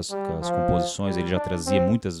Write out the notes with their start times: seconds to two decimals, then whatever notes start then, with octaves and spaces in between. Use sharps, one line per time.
0.10 G3
0.41 F3
1.04 G3
1.35 D4
1.66 C4